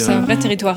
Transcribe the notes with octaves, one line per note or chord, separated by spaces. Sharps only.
B3
C3 C#4